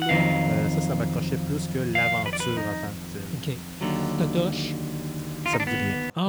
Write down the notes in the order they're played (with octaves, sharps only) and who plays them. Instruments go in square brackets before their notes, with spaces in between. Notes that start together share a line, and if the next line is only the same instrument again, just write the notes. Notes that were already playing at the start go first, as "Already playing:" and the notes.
[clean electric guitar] F#5
F2 D#3 F#3 F5
F5
B4
D5
B4
D#4
D#2 D3 F#3
F4
D#4
D4
B3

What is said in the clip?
là. Euh, ça, ça m'accrochait plus que l'aventure en tant que telle. OK. Totoche? Ça me dit rien. Ah,